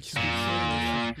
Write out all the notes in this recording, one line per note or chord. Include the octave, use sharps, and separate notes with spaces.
A#2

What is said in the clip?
qui, sont liées à, des,